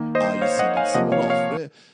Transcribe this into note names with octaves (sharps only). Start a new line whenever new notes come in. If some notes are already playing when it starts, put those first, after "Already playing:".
Already playing: D#3 A#3
C5 D#5
C#5 F5
D#5 F#5
F5 G#5
C3 F3 A#3 D#5 F#5
C#5 F5
C#5 F5